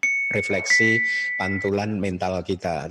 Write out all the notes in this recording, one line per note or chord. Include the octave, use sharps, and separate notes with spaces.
C#7
B6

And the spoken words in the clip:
refleksi pantulan mental kita.